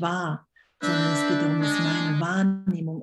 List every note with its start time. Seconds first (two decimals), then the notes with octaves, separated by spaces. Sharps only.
0.82 C4 D4 B4 E5
1.62 G#3